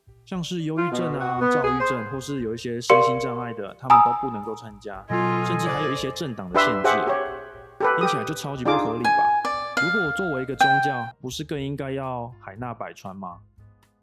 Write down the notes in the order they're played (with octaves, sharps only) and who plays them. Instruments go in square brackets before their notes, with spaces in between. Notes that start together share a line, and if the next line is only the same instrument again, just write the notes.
[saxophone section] F4
B2
F#4
B3
G#4
C5
[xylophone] G4 A#4 D5 F5 C6 C#7
G#5 A#5 B5 D#6 E6
[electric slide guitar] B2 F#3 [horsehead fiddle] F4 [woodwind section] A4 D#5 G#5
[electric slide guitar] C5 [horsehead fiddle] D5
[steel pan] D4 G4 B4 E5 C6 E6
G4 G#4 C5 E5 F#5
G4 C#5
G4 A4 B4
G4 D#6
D4 D#4 F4 G#4 D6
[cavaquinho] G#5
D5
F5
G5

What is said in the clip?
像是忧郁症啊、躁郁症，或是有一些身心障碍的，他们都不能够参加，甚至还有一些政党的限制。哎，听起来就超级不合理吧？如果我作为一个宗教，不是更应该要海纳百川吗？